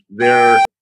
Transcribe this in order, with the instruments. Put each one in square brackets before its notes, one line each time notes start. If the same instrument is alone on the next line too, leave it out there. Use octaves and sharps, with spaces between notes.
[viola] G5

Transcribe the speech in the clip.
there,